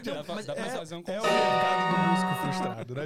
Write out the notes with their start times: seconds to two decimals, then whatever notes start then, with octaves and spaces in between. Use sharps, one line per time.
1.24 G3 B3 F#4 D5 D#5 A#5
1.91 F#3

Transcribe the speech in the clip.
Dá pra- mas dá pra é, fazer um é o mercado do músico frustrado, né?